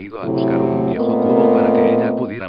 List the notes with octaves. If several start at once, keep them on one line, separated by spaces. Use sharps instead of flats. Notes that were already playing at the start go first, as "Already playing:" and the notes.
A2 C3 F#3 A3 E4
A#2 A3 B3 C4 A#4 D#5